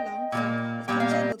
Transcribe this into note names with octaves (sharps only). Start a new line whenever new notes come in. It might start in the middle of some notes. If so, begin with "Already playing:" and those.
Already playing: D#5 G5
A#2 G3 A#3
A#2 G3 A#3 G5
F5
D#5